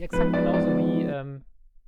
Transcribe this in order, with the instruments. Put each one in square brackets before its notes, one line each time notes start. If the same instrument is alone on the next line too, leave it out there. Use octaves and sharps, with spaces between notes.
[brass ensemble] G#2 F3 G#3 B3 [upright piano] B4
[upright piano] D5
D5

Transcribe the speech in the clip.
exakt genauso wie, ähm,